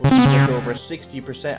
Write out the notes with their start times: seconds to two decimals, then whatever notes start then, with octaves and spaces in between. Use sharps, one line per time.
0.04 C#3
0.11 C4
0.18 B3
0.25 C#3